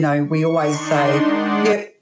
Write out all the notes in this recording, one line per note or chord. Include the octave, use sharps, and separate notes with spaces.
C#6
D#3 D4 D#4 C6
G#3 D5 F#5